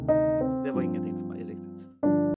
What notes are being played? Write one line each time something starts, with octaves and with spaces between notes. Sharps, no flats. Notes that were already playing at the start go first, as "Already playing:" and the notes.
Already playing: D2 C3 D#3
D#4
C4
G2 F3
G2 D3 F3 D4